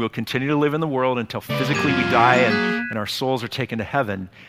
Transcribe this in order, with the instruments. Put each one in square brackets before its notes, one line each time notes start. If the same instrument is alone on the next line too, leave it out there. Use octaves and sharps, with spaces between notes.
[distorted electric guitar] C#2 [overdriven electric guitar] A3 B4 [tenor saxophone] D5
[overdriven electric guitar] G#2 [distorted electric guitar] F#3 A#3 [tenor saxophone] G4 [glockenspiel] G#6 D#7 E7
[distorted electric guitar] F2 G3 [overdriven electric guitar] B2 C#4 [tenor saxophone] F4
[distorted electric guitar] F5
[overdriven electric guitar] F#3 [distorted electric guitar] A#3 [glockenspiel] D#7 E7
[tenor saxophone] G#4 [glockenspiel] F#6 G#6 B6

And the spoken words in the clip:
will continue to live in the world until physically we die and, and our souls are taken to heaven,